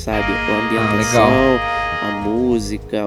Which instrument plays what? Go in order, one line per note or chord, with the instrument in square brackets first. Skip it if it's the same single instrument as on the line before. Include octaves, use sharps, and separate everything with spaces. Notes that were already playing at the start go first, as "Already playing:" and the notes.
[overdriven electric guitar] A#3 [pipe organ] G#4 D#5